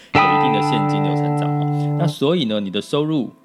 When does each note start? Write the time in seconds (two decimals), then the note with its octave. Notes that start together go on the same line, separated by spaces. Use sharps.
0.15 D3 A4 G5 B5 D#6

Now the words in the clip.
有一定的现金流成长哈。那所以呢，你的收入。